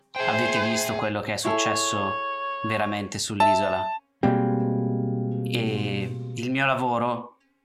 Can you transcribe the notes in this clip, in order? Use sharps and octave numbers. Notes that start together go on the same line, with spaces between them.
G#4 C5 E5 G5
E4 G#4 A4 C#5
E5 A5
B2 G3 G#3 A#3 C4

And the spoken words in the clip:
avete visto quello che è successo veramente sull'isola. E il mio lavoro